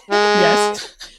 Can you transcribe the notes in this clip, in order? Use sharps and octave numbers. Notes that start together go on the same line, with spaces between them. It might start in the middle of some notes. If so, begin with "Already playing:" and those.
G#3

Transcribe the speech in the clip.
Yes.